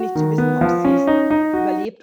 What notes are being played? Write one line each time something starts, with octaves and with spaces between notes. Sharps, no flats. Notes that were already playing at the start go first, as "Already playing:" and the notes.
Already playing: F#4
D#3
B3
F3
C#4
D#4
D#4
F#4